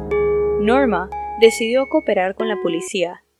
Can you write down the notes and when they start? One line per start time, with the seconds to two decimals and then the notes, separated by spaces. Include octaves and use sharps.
0.11 G#4
1.12 G#5
1.43 C#7
2.40 F#4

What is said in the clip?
Norma decidió cooperar con la policía